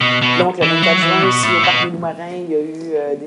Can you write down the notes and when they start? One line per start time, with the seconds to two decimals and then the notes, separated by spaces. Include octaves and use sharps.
0.01 B2
0.22 B2
0.62 E3
0.82 F#3
1.02 E3
1.23 B2
1.43 A2
1.63 B2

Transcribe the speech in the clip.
Donc, le 24 juin, ici au Parc des Loups-Marins, il y a eu euh, des